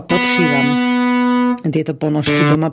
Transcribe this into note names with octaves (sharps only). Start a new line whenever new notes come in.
B3
D3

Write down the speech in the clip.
a podšívam tieto ponožky doma